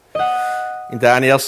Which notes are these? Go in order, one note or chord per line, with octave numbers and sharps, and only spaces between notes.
D#5 F#5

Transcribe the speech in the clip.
In Daniels